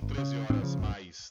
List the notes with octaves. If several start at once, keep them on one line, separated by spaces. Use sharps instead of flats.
G#1
C#3
A1 A2 C4 D4
C#3 F3
A#1 F#2